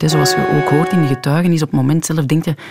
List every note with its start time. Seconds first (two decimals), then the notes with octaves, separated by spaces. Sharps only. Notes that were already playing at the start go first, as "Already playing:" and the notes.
0.10 F#4 C#5